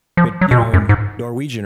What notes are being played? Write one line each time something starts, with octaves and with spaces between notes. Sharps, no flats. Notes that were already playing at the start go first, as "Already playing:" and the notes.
F3
F#3
B2
A#2
F#2
G#2